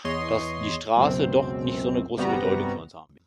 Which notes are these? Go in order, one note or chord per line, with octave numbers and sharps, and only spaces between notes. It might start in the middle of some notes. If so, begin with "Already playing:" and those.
E2 C#5 D#5 C6
C#2 F#2 B2 C4
G1 C3 G3 B3 F#4 A#5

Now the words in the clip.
dass die Straße doch nicht so eine große Bedeutung für uns haben.